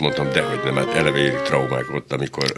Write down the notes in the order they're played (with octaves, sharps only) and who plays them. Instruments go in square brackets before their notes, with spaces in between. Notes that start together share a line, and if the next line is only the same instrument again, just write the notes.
[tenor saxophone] C4 [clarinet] C5
[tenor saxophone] C4 [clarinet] A#4
[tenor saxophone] A#3 [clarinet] G#4
[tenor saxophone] G#3 [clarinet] G4
[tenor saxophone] G3 [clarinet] F4
[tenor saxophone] A#3
C4
C4
[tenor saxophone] C#4 [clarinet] G4
[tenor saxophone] C4